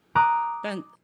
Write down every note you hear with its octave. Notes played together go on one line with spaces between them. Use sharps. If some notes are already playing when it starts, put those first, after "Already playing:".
A#5 D6 D#6 F#6